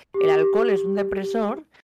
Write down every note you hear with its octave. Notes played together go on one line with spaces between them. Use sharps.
G4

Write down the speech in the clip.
El alcohol es un depresor.